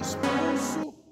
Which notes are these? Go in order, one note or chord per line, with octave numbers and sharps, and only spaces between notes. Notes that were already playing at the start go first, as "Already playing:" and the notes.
Already playing: F#2 D#3 G#3 C4
B3 C#4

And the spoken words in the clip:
expulso